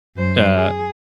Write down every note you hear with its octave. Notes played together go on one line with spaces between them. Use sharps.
F#2 C5
G#4